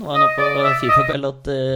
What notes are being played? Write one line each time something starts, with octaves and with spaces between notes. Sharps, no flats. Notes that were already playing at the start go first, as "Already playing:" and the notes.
D#5
D5
E5
D#5